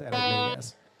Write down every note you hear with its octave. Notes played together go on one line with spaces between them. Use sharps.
B3